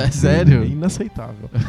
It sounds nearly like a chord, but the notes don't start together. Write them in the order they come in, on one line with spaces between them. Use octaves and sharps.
E2 F#3 C#3